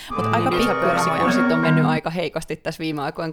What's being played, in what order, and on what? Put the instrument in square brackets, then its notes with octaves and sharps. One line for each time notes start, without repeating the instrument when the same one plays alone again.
[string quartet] A2 D3 [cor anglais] G#4 [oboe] D6
[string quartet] C3 D5 C#6 [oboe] A#4 [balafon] B4 G5
[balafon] B3 C4 C#5 [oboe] A#4
[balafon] D#3 G3 B3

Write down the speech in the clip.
Mutta niin aika nythän pörssikurssit on mennyt aika heikosti tässä viime aikoina.